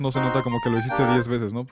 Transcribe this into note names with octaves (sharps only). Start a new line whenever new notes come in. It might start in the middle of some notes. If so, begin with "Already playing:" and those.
C4 D#4 F#4 C6
A#5
A5
G5
A#3 D4 G4 G5
A4
A#4
C5